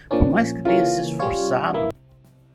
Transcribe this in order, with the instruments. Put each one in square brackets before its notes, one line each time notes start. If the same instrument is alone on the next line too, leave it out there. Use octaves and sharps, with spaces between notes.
[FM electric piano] A#2 F3 A#3 C#4 [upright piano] D4
[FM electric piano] C#3 E3 A#3 C#4 [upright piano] F4
[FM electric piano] G3 C#4 F4 C#5
[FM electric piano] E3 A#3 [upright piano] E4